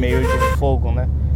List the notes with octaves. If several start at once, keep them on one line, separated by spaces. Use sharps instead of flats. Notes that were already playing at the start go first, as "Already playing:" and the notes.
A#4
A#4
C5
C5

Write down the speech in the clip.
meio de fogo, né?